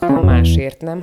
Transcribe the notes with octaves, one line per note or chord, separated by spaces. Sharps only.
F3
C#3
E3
F#2
E2